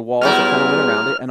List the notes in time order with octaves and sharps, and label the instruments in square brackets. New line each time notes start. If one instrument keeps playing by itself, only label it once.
[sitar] A#2 F#3 E4 [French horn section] G3 B3 G#4 [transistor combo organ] F6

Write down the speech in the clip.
walls that kind of went around it, and